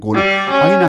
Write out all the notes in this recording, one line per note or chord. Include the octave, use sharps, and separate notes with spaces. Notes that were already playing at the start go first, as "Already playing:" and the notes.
G3
C#4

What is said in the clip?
kun aina